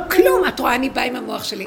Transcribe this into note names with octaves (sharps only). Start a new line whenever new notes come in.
F#4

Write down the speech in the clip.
כלום, את רואה, אני באה עם המוח שלי.